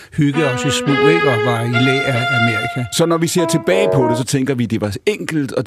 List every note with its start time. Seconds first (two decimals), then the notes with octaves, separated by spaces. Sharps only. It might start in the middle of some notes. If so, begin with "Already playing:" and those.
0.34 B3
0.88 G#4
1.74 F5
2.15 F5
3.38 E4
3.71 F#2
4.01 D#4